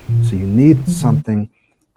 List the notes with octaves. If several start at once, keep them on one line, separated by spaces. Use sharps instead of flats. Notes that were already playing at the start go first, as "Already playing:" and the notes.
A#2
C3
F3
D3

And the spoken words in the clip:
So you need something